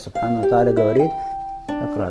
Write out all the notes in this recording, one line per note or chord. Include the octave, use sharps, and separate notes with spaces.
F5
G4
E4
G5
D4